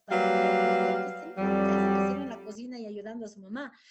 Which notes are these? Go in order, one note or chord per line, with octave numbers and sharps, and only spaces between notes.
F#3 G3 A#3 B4 F5
F2 F#3 G3